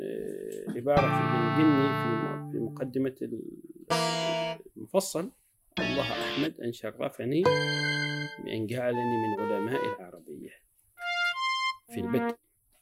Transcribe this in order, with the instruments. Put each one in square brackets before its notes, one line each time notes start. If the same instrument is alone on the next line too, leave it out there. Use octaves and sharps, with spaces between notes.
[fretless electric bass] A#2 F3 [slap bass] D3 [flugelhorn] A3 [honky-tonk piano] G5 D6 D7
[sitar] E3 A#3
[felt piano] B1 E5 A6 [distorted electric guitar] C#5 G#5
[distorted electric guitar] D#2 [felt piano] F4 A4 D5
[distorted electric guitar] C#2 D3
[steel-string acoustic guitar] D3 [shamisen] B4 [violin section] G6 C7
[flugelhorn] A5
A#4
B4
[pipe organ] F5
C6
A#3